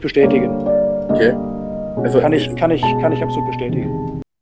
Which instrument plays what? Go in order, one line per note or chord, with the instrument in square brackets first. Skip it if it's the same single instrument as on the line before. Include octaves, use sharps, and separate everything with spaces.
[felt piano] D5
[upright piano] D3 G3 A#3 [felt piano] C#5
[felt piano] D5
[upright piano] D3 G3 A#3 [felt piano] D#5
[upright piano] B2 G#3 C#4 F#4
[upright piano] B2 G#3 C#4 F#4 [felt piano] A5
[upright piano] E2 C3 D#3 G#3 C4